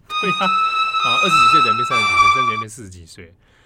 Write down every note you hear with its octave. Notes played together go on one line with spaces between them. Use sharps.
D#6
E6
D#6
E6
D6